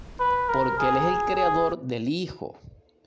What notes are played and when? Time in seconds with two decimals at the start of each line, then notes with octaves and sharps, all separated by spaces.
0.20 B4
0.49 A#4
0.79 G#4
1.37 G#4